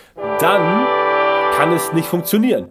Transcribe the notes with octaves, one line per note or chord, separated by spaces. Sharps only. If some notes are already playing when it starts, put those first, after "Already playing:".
A2 D3 E3 G4 B4 D5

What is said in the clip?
dann kann es nicht funktionieren.